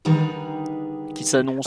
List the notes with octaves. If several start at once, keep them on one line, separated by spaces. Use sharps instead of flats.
D3 D#3 G3 D#4 G#4 B4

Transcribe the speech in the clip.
qui s'annonce?